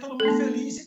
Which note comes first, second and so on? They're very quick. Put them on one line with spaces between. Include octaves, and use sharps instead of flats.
A4 A3 D4 B3